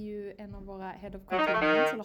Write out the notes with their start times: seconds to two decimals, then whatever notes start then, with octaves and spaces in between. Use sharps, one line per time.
1.31 F#3
1.39 D#4
1.46 D#3
1.53 A3
1.61 D#3